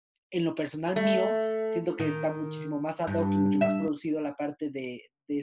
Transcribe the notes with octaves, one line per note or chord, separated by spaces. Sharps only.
A3
D#3
G2
E5